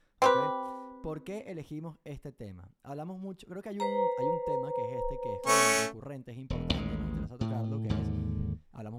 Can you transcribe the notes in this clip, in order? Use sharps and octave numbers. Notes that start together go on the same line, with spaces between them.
C4 G4 B4
B4 C5 A#5
A3 C#4 C#6
E1
A1 D#2 G#3
A2
D#2 G#2 D3